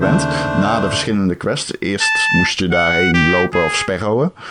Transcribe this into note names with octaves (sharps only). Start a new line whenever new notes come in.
D#2 C#3 A3 D4 C5
A5
F#5
G4
G#4